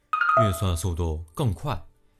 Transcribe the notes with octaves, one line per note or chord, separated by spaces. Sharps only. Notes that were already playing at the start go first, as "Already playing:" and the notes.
D#6
F6
D#6
E5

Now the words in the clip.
运算速度更快，